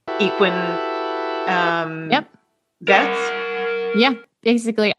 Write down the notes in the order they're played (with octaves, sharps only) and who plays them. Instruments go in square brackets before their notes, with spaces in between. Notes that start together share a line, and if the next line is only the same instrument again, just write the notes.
[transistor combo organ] E4 F#4 G4 A4 B4 E5
[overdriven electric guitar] A#4 F#5